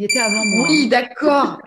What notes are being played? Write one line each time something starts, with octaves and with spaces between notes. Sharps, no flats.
D7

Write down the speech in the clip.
y était avant moi. Oui, d'accord,